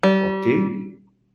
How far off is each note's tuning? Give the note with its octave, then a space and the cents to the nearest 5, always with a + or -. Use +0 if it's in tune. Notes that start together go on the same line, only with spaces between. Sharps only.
G3 -30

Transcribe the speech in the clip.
Ok?